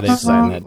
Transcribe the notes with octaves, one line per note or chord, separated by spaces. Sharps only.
B3
A#3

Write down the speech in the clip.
they've signed that